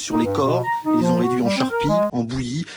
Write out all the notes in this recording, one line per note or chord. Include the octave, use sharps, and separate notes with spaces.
D#4
G2
B2
A#5
D#4
F3
F#4
G3
C4
A#4
G#3